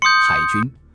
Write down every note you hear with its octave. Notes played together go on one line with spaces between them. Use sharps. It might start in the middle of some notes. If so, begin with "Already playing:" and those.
C6 D#6 G6 C#7